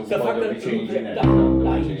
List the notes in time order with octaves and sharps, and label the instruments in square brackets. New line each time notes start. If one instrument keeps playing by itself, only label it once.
[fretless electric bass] C2